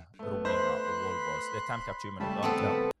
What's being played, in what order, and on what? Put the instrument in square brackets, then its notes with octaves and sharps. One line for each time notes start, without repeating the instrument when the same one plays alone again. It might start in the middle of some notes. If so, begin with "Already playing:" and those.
[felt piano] A3 B3
[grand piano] C5 [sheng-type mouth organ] B5 C6 F#6
[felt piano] C#3 G3 A3 [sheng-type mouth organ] A5 B5
[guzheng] B3 C4 A4